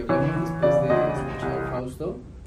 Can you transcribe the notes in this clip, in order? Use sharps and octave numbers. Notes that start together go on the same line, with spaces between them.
E3 C#5
E3
C#3 D5
D2 D#5
C3
C2